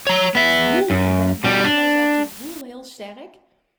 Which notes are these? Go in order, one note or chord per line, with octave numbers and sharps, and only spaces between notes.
C#5 A#5
B3 E5
F#2
B2 G3
D4